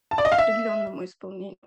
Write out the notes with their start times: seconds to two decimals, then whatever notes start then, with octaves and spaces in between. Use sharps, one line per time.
0.11 A5
0.18 D5
0.25 D#5
0.32 F5
0.38 E5